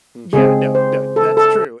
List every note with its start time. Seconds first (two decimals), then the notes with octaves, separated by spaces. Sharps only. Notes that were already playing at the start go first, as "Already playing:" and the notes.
0.33 C#3 G#3 C4 G#4
0.75 C5
1.16 A4
1.37 A4